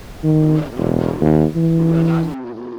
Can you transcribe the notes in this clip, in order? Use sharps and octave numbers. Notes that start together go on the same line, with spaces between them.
D#3
E1
D#2
E3